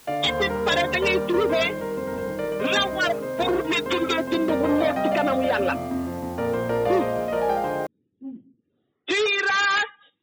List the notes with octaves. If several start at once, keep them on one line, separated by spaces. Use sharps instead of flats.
D3 D5 F5
D#2
C5
G3
D#2 A#4
D5
D3 C5
D#2
G3 A#4 D5
D#2
F2 A#4 D5
G1 C5
D#3 C5
G3 A#4
F2 C5
A#4
G1 C5
D#3
A#4 D5
G3
D5
C3 C5 D#5
C2
C5 D#5
D#3
A#4 D5
G#3
C3 C5
C2 A#4
C5
D#3
A#4
G#3
F2 C5
F1
C5
C3
C5
G3
F2 A#4 D5
F1 C5 D#5
C3 D5 F5
G3 D#5 G5
C3 D5 F5
F2
F3 D5 F5
F2
C3
F2
F3
F2
A#2 A#4 D5
A#1 C5
F3 A#4 D5
G#3 D5 F5
A#2 C5 D#5
A#1
D#5
F3 A#4 D5
G#5
G#3 G5
F5
D3 C5 D#5